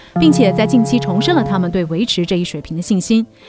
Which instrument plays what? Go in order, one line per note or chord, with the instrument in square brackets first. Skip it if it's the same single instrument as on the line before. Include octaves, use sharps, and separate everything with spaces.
[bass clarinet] C#3 [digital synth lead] F3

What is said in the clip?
并且在近期重申了他们对维持这一水平的信心。